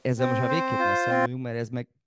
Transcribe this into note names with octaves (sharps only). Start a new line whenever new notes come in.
C4
C5
F4
C4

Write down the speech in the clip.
Ezzel most már végképp ne számoljunk, mert ez meg